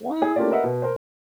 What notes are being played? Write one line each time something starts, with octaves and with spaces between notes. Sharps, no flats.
G#4
A3 A#3 C#4 F4 G4 D5
A#4 B4 D#5 E5 F#5
B2
A#4 C5